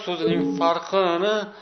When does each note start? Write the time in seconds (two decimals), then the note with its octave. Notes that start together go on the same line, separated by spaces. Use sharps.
0.23 A4
0.29 F3
0.34 C#4